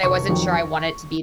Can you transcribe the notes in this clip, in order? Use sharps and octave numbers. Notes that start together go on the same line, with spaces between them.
F1 C#6
F2 D#3 F#3